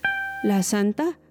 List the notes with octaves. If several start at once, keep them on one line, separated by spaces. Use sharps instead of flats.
G5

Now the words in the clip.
La santa,